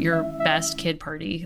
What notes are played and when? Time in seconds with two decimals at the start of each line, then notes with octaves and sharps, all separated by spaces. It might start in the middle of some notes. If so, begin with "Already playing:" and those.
Already playing: D#3 G#3 C#4 E4
0.11 E5
0.40 E5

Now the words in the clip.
your best kid party.